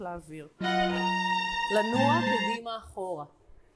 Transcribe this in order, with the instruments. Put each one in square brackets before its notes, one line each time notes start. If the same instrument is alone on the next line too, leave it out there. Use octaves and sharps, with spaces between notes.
[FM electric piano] F#3 B5 [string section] F4 D#5 F#5
[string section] A#5
[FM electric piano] A#2 G#3 A#3 [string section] C5 A5 A#5
[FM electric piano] G#3 C7 [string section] A#5